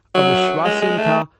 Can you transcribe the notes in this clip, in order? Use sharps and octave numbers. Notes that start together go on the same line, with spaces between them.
F#3
G#3
G#3
A3